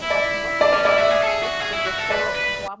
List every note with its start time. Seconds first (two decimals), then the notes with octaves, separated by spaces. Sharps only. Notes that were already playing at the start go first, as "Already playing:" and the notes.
Already playing: E4
0.10 D5
0.60 D4 D5
0.73 C#4 D5
0.85 E4 D5
0.98 F#4 E5
1.11 G#4
1.23 A4
1.28 G#4
1.43 F#4
1.60 G#4
1.73 E4
1.85 F#4
1.98 A4
2.10 B4 D5
2.35 B4